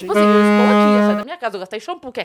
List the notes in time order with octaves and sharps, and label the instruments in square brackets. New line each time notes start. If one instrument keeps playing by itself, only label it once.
[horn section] G#3